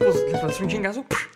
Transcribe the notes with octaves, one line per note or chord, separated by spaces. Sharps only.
B4
G#4
F#5
C5
E2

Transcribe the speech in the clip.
Pues les vas a un chingazo.